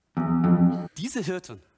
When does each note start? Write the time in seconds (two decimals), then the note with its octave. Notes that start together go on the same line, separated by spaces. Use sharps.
0.17 E2
0.44 F2